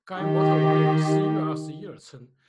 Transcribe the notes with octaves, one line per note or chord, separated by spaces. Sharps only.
D#3 G4